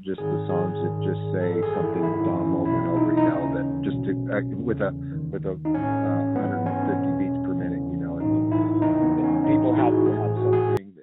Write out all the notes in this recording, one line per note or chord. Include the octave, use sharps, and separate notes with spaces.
G#1 G#2 D#3 G#4
G#4
G#1 G#2 D#3
G#1 F#2 E3 A4
G#4
E4
G#1 F#2 D#3 E4
C#4
B1 B2 E4
D#4
D#4
D#2 C#3 E3 C#4
B1 B2
E2 C#3 E3
D#2 D#3
D#4
B1 A2 E3 C#4
G#1 G#2 E3 B3
C#4
E2 B2
E2 C#3 E3
B1 A2 E3 D#4
E4
E2 C#3 E3 D#4
B3
C#4
B1 A2 E3 D#4
E4
F#4
G#4
A1 A2 E3 G#4
F#4
G#4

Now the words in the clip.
just the songs that just say something dumb over and over you know that just to uh, with a with a uh, 150 beats per minute you know it's it, people have to have something